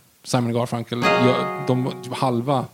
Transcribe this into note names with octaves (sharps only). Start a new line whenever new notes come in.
F#3 G#4 D#5 F5